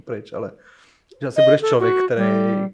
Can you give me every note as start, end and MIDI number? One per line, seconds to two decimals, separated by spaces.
1.36 1.54 75
1.62 1.73 69
1.79 2.05 66
2.16 2.64 55